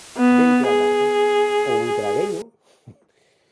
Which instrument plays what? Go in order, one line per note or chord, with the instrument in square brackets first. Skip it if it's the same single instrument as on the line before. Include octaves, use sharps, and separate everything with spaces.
[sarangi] B3
G#4